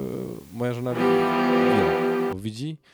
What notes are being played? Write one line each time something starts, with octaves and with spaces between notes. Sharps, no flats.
E3 F3 G3 B3 G4